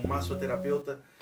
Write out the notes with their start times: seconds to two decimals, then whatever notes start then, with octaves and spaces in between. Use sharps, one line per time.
0.04 F2
0.31 F#3
0.54 F#3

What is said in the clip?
massoterapeuta